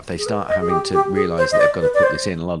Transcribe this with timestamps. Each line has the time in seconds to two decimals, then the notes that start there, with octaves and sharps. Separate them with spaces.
0.18 G#4
0.26 B4
0.48 D#5
0.60 G#4
0.70 G4
0.93 G4
1.15 G#4
1.38 C5
1.52 D#5
1.59 D5
1.81 B4
1.94 D5
2.03 C5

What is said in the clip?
If they start having to realize that they've got to put this in, a lot